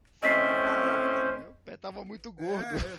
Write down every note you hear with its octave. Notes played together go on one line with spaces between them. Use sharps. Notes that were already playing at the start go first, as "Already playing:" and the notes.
A2 C4 C#4 C5 D#5 B6 C7